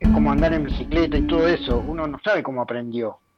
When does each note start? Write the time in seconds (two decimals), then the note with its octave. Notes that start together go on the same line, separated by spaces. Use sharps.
0.04 A3
0.38 C#4
0.71 C#4
0.93 D4
1.15 D4
1.38 C#4
1.71 C#4